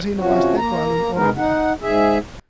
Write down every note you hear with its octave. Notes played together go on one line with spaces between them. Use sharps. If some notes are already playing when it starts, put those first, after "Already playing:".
C3 F3 C#4 F#4
A#3 A#5
G#3 B3 D#4 A#4
D#4 F#5
G#2 G#4 E5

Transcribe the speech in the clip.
siinä vaiheessa tekoälyn orjia